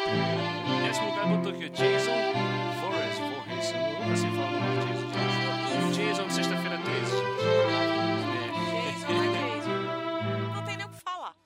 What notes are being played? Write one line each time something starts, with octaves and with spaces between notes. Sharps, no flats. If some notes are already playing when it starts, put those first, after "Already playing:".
Already playing: E4 G4
A2 E3 G3
D4 F4
C3 G3 D4 F4
E4
C3 F3
C3 G3 E4 G4
B2 G3 D4 F4
A2 G3 E4
D4
A2 F3 E4
A2 F3 D4 F4
B2 G3
B2 G3 E4 G4
C3 F3 D4 F4
D4 F4
C3 F3 E4 G4
B2 G3 F4 A4
G4 B4
A2 E3 G3 A4 C5
E4 G4
A2 F3
D4 F4
A2 F3 E4
A2 G3 D4 F4
D4
B2 G3 E4
A2 E3 G3